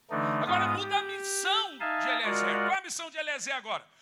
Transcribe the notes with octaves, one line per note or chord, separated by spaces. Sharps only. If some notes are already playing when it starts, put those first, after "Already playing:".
D3 E3 A3 D4 D#4
G#2 G#3 B3 F4 D#6
G4
D#4 E5 F5 G#5 A5
G#3 F4 F#4 A#4 D5 F#5